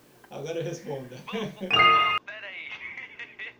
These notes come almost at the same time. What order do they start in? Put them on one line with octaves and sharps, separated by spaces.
D#7 F7 D#6 C7